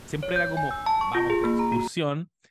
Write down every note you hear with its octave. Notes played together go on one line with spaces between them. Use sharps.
C#5
G6
G#5
E6
A5
C#6
F4
G#4
A#3
A#5
F#4